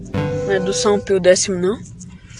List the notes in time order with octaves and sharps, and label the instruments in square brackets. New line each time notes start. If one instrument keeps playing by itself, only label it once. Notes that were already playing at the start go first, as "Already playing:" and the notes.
[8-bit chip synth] G2 D3 [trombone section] D#3 C4 [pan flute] B4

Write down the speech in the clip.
né, do São Pio X não,